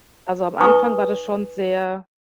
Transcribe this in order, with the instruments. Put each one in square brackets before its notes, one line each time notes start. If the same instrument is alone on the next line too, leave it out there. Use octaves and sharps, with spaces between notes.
[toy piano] D#4 B4 G#5 C#6 D#6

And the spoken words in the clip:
Also am Anfang war das schon sehr,